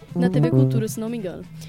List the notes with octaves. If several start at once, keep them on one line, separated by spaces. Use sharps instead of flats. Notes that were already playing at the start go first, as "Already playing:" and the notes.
F3
F#3
D3
E4
C3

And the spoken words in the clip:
e na TV Cultura, se não me engano.